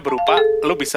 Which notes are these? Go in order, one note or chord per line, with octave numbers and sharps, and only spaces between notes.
A5
F5
G#4
A4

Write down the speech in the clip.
berupa lo bisa